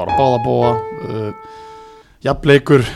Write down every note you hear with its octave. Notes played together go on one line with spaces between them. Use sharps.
G#5
A4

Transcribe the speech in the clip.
var að báða búa uh, jafnleikur,